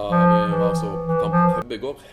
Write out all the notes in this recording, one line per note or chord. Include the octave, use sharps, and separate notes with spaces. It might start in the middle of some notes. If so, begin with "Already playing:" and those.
F3
E3
E3
F3